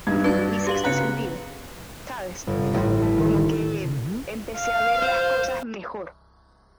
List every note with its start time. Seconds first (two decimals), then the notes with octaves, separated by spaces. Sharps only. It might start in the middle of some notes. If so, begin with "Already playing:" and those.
0.07 G2 D#4 G#6
0.24 D4 F#4 B4 G#6 A6
0.67 G4 F5 F#7
0.84 C#3 B3 F#5 A#5 F#6 C#7
2.47 G1
2.74 A1
3.02 A3
3.18 D#3
4.57 F5
5.02 C5